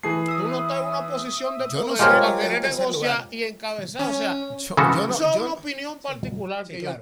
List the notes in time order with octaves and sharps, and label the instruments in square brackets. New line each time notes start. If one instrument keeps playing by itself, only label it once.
[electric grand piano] E3 G#4 C7 [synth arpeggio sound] A3
[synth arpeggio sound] E5 D#6
[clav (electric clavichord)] G#3 F4 G4 A#4 C5 C#5
[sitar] C#4
[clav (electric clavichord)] C#3 E3 G#3 E4 F#4 A4